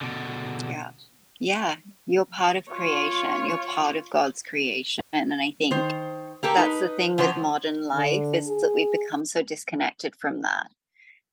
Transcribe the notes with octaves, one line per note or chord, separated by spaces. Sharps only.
B2 D3
F4 C#5
D#3 C5
A#3 G4 A4 A#4
D#4 B4
C#3 F3 F#3 C5
D3
G#4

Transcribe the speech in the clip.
Yeah. Yeah, you're part of creation. You're part of God's creation and I think that's the thing with modern life is that we've become so disconnected from that